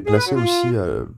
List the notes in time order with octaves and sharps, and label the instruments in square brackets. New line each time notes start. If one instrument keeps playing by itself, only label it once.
[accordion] G#4
B4
F#3
F4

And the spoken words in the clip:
placé aussi à